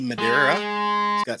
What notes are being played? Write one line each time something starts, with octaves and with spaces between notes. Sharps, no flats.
G#3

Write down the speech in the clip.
Madera. He's got